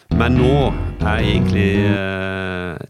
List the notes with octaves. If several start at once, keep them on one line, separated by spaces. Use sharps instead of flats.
E2
D2
F1
E2
B1
F#2
G#2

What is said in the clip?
Men nå er egentlig uh,